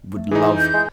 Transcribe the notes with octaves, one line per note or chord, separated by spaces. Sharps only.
A3
E3 D#4 G#4
F2 G6
G#3 E4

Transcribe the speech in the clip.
would love